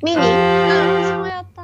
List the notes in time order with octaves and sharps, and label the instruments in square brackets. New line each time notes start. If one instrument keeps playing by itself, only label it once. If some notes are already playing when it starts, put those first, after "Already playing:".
[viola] F3 G4